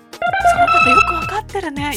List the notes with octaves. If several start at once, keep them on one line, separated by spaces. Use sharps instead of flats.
F5
G5
F5
F5
E6